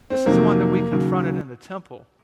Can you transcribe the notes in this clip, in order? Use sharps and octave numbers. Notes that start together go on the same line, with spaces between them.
C4
F2 C3 D#3 F#3 A#3
D#2 C#3 F#3